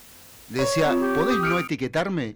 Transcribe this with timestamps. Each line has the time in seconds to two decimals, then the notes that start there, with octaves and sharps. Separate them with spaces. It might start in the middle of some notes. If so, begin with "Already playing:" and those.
0.59 C#5
0.86 C4 F4
1.00 G4
1.30 D#6
1.43 F6 C#7 D7